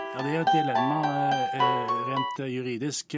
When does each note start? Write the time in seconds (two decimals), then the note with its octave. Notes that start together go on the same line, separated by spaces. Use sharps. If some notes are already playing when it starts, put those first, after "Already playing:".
Already playing: E4 G4
0.19 A5
0.47 G5
0.75 E4 G4 C#5 A5
1.03 G5
1.31 G5
1.59 F#4 A4 C#5 B5
1.88 C#6
2.16 B5